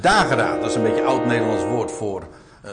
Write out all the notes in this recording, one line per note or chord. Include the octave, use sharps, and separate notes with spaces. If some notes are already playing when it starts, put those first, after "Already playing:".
C4 D4 D#4 F4 F#4 A#4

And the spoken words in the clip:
dageraad, dat is een beetje oud-Nederlands woord voor uh,